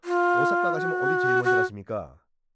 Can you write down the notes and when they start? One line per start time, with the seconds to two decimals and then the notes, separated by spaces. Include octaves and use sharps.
0.05 F4
0.74 F#4
1.44 F#4